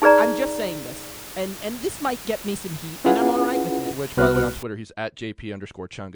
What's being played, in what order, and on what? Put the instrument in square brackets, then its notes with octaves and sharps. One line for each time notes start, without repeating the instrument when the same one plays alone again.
[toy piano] D#4 G#4 B4 D5 A#5
[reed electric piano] C#4 E4 F4 G#4 B4 F#5
C2 B3 F#4 B4 F6 F#6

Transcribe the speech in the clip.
I'm just saying this, and and this might get me some heat, and I'm all right with it. Which, by the way, on Twitter, he's at JP underscore Chunga.